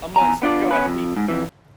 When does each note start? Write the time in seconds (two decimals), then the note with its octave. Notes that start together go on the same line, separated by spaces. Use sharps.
0.16 E2 G#5 A#5
0.42 B3 D4 F4 D5
0.71 B3 C#4 B4
0.85 F2
1.16 G#2
1.28 F2 E3